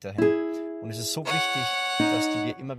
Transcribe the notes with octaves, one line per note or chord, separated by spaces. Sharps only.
E4 G#4
C#5 F#5
D#4